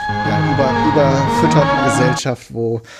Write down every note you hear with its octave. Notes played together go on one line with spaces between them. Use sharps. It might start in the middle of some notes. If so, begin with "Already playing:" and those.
Already playing: G#5
G#2
D#3
G#2
A#3
G#2 A#5
D#3
G#2
A#3
D#3 A#5
C#4 G#5
C#4 F5
D#3 G#5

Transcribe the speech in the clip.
ja über überfütterten Gesellschaft, wo